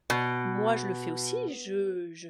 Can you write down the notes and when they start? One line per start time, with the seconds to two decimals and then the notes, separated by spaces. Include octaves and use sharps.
0.10 B2